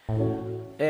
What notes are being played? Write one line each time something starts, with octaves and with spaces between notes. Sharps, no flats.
A2
E3 A3 C#4 F#4